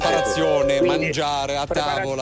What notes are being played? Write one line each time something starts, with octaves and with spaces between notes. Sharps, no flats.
G4 C5 C#5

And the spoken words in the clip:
preparazione, Quindi mangiare a tavola.